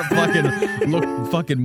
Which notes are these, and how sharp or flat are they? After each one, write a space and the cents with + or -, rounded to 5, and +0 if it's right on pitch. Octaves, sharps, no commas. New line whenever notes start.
G#3 +0 G4 +0
C#4 +5 F4 +0 A4 +0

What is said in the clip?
a fucking look, fucking